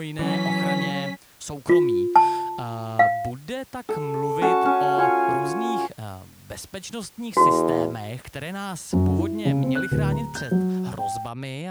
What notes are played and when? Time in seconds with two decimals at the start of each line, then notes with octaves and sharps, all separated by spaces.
0.19 E3 F#3 C#4 B6
1.69 F4
2.16 A5
2.99 F5
3.89 A4
4.41 C#4 F#4 A4 A5
4.65 C#4
4.97 F4 C#5 G#5
7.37 E2 F#4
8.93 F#2
9.19 E4
9.45 C#3
9.63 C4
9.75 F#6
9.91 D1
10.12 A#5
10.35 G6
10.51 F#3
10.99 G5